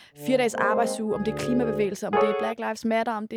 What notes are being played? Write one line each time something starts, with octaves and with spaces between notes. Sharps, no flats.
D3
G#3 A#3 C4
D2 G#4
G#4 A4 C#5 F#5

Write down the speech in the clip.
fire dages arbejdsuge, om det er klimabevægelse, om det er Black Lives Matter, om det